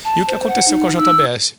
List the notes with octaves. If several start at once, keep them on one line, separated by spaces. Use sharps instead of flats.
A5
C5
F#5
D#4
E6